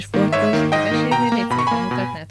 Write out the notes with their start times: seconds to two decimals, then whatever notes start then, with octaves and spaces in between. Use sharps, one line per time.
0.14 D#3 A#3
0.33 G#2 C#5 E5
0.53 D#3 A#3
0.72 G#2 D#5 G5
0.91 D#3 A#3
1.11 B2 G5 A#5
1.32 A#3
1.50 B2 B5
1.59 C#6
1.67 A#3 G#5 B5
1.91 B2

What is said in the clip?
sporthoz. Kivesézni, légy vagy bemutatnád,